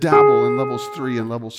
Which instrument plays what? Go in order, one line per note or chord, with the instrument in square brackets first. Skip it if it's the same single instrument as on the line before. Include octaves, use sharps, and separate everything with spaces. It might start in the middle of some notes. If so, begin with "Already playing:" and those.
[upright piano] G#4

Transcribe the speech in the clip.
dabble in levels three and levels